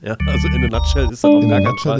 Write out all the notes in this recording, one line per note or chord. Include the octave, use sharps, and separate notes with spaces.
D2 D3 F#3
G1 D2 A#5
G#3 D4
C#6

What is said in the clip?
Ja, also in a nutshell ist das auf In gar keinen Nutshell Fall.